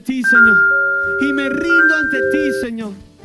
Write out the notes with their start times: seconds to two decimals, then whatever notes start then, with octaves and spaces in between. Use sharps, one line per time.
0.24 G6
0.34 G4 F6
0.71 C#5
1.06 G4
1.43 C#5
1.70 F6
1.78 D#4 G6
2.14 G4 C5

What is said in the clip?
ti, Señor. Y me rindo ante ti, Señor.